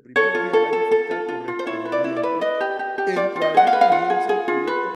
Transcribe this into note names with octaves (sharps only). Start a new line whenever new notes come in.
A4 C#5
F4
A4
A4
A4
F4
F4
F4
C5
E4 C#5
B4
D5
E4
D5
B4
B4 D#5
G4
G4
G4
F4 D5
F4
D#5
G#4 F#5
F5
B4
F5
F4 F#5
G#4
G#4
F4
B4